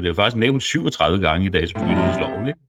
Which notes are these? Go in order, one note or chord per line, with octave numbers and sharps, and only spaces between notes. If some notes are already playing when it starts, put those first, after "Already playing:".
A2
F3
G2
F#2
C3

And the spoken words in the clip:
det er faktisk nævnt 37 gange i databeskyttelsesloven, ikke?